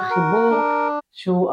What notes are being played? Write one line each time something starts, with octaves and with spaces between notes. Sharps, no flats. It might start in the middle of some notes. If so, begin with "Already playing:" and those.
Already playing: F#4
A#4
D4